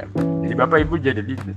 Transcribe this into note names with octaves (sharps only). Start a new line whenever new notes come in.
E3 C#4